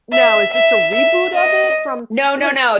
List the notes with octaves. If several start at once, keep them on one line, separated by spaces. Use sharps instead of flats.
E5
E5
E5
D#5